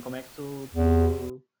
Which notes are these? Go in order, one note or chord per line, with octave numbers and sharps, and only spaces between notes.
E2